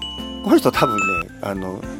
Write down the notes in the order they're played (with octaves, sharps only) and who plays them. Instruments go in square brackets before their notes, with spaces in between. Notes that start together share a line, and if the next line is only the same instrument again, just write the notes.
[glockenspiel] F#7
E6
E7